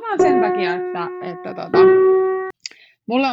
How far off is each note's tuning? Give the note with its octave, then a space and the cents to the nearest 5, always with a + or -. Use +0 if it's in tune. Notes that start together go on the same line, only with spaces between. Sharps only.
F#4 -35
F#4 +35